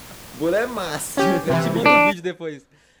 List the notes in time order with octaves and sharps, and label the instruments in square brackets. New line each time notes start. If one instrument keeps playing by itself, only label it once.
[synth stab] C#4 G4
C3 E3
[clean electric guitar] D4